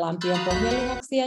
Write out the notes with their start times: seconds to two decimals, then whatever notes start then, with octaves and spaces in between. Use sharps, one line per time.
0.21 B5 C6 E6 F#6 G6 A6
0.34 F#4 F5 A#5 B5 D#6 F#6
0.50 G1 D#2 F#4 F#6 G6 B6
0.70 B4 F#5 G6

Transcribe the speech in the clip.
lantion pohjanlihaksia